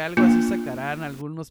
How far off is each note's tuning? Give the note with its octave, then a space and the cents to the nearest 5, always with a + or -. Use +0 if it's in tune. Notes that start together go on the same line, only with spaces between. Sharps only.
A#3 +0 D4 +0 F4 +0